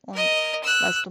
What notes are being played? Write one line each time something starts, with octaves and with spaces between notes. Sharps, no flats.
A#4 D#5
E6 F#6